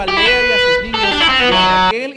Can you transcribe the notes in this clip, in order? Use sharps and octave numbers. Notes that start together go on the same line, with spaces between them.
G4
E4
B4
A4
G4
D4
E4
C4
B3
F#3